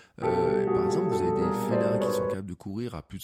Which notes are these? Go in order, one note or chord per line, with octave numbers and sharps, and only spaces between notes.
B1 G4 A4
G3
A#2 F#4 G#4
A#2
B1 G4 A4
G3
G#4 A#4
B1
C5 D5
B1
G#2 B4 C#5